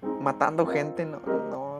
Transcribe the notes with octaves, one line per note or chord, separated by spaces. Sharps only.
G#3 C4 D#4
C4 F4 A#4 D#5
C4 G4 A#4 D#5